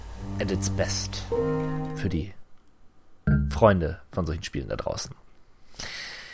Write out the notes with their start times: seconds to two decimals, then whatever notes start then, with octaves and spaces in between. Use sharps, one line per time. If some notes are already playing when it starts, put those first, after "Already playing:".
0.16 G2
1.32 D#3 C4 A#4
3.27 C#2 D3 G#3 F6 G6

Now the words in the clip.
at its best für die Freunde von solchen Spielen da draußen.